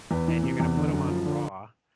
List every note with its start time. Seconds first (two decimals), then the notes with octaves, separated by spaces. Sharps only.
0.11 E2 B4
0.28 E3
0.43 C3
0.60 E2
0.77 D3
0.93 F#2
1.08 F3
1.25 D3